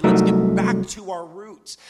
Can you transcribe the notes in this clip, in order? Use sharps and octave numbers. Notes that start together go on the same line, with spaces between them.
C2 F#3 A3 D#4 A#4